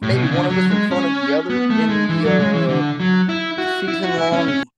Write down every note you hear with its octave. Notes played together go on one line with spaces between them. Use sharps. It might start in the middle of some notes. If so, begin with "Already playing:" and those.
A2
B2
C#3
D3
F#3
G#3
C#4
B3
A3
G#3
E3
F#3
G#3
E3
D3
F#3
E4
F#4
E4
F#4
E4
C#4
C#4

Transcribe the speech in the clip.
Maybe one of us in front of the other in the uh season long.